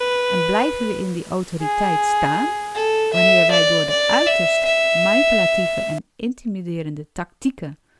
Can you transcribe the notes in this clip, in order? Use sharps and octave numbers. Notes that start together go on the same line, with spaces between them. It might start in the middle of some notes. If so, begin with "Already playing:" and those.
Already playing: B4
G#4
A4
E5
D5
D5
E5
E5